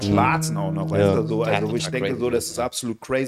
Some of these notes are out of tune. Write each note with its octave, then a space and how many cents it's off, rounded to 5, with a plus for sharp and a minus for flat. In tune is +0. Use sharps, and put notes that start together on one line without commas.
D#3 +35